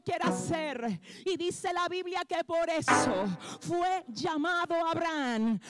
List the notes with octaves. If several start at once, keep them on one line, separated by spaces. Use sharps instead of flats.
F#3 B3
G#2 D3 B3 C4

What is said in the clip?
quiera hacer. Y dice la Biblia que por eso fue llamado Abraham,